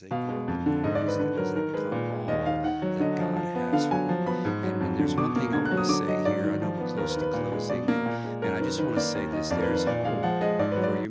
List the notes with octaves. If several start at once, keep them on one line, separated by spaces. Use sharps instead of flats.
B2 F5
G#3
F2
D3
G#2 D#5
D5
D#3
B4
D3 B4
F#3 A#4
D#3 A#4
G#3 B4
A#2
G#3
D#2 D#5
D#3 F5
D#3 F#5
F#3
D3 D#5
F3
F3
B3
D3 F5
F#3 G#5
F3
B3 B5
G#2
F#3
F2
D3
B2 D6
A#3
D3 G#6
F#6
F#3
D#6
D3 D6
F#3 D#5
G#2 D5
D#3
F3
B3
D#2 A#4
B4
D#3
B4
A#2
G#3
B2 D5
A#3
A#2
G#3
F#2 A#4
D#3 B4
D#3 B4
A#3 D5
D#2
D#3 D#5
F2 D5
A#4
B4
D#3
B4
A#2 D5
G#3 F5
F3 F#5
G#3 D#5
G#2 D5
B4
F#3
D5